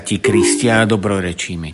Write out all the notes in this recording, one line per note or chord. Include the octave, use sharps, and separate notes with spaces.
G4
F4
D4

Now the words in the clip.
ti, Kristia, a dobrorečíme